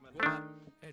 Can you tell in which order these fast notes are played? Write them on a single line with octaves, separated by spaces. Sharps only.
A3 D4 D#3